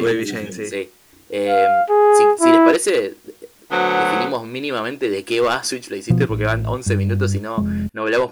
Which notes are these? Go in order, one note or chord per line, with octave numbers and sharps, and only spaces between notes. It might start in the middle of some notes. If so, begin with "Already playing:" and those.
F5
G#4
E4
D2 F#3 B3 C5 F#5
B2 F3 B3
A1
G2
F1 G#3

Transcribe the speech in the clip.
Baby Jane, sí. Eh, si, si les parece, definimos mínimamente de qué va Switchblade Sister porque van 11 minutos y no, no hablamos